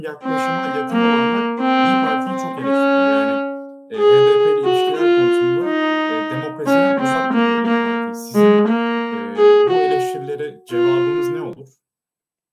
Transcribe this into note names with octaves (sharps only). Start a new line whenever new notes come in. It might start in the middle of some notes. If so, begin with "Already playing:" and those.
C4
A#3
C4
C4
C#4
G#4
F#4
F4
D#4
C#4
C4
A#3
A#3
G#3
A#3
G#4
F#4
F4